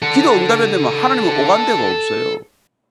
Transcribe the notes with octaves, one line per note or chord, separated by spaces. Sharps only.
A4 F#5